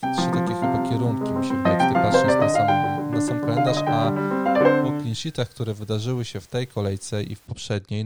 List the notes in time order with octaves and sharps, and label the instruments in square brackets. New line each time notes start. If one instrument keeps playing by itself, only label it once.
[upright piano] C3 G5
F3
F3
F3
C3 F5
C3
C3
C3
G#3
C4
C4
F3 D#5
C3 G5
F3 F5
C3 C5
C3 D5
D3 D#5
D3 F5
D3 G5
D3
D3
D4
D4
D3
D3 F5
D#5
D3
D#5
D3 G5
G3
G3
C4
C4 F5
D5
D3 C5